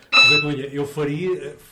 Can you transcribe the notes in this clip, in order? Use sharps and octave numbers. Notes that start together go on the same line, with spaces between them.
E6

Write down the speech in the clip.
José Cunha, eu faria, eh,